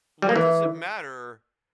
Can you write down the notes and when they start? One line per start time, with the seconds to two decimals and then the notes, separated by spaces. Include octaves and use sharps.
0.22 G3
0.29 A#3
0.36 E3